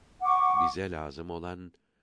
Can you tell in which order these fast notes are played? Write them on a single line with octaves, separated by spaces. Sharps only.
F#5 D6 C#6